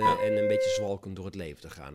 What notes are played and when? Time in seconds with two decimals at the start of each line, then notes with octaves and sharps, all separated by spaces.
0.02 B5
0.18 C5